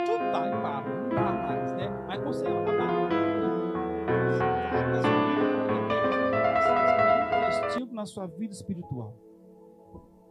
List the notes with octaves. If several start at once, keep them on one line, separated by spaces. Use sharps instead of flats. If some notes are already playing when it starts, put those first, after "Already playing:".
Already playing: F4
G#3 C4
A2
G#3 C4
E4
C2 F4
C3 G#3 C4
C2
C3 G#3 C4
G#2 F4
G#4
F3 B3
F4
G#2 E4
F3 B3
E2
B2 A3 C4
E2
B2 A3 C4
A2 D4
G#3 C4
A2
D5
G#3 C4
D5
A2 E5
F5
E5
G#3 B3 F5
E5
F5
A2 E5
F5
E5
G#3 B3 F5
E5
D5